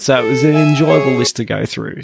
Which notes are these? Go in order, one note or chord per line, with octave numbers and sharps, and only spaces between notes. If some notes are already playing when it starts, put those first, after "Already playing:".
A4
E5 G#5
G#4 C#5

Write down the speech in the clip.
So it was an enjoyable list to go through.